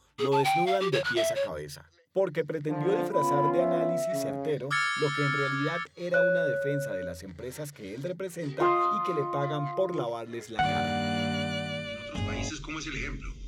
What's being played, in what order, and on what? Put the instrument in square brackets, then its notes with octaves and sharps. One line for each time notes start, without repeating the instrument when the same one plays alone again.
[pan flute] G#4
A5
G5
F5
G4
C#5
F#6
E5
C#5
[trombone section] D3 F3
[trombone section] B3 C#4 F4 [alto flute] B5
[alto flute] E5
[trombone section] C#3
[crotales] D6 E6 F6 G#6 A6 C#7
[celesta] C#5 F#6
[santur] F4 D#5 C6 D#6
[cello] G2 A#3 [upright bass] D#3 [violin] D5 F#6 [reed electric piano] F#5
[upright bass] F#1 G#2 [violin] G#4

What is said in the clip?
lo desnudan de pies a cabeza, porque pretendió disfrazar de análisis certero lo que en realidad era una defensa de las empresas que él representa y que le pagan por lavarles la cara. En otros países, ¿cómo es el ejemplo?